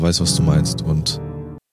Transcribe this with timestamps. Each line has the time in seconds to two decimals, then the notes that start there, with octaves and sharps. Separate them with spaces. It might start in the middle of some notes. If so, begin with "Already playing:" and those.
0.15 A#1 D#2 C#3 E3 F#3
1.00 D#2 D3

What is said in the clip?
weiß, was du meinst und